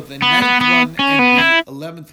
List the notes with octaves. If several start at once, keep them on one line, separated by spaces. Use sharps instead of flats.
B3
B3
B3
C#4
B3
E4